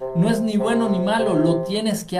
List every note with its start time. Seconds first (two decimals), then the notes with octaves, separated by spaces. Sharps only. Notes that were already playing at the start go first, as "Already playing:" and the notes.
0.01 C3
0.59 C3
1.19 C3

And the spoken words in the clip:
no es ni bueno ni malo. Lo tienes que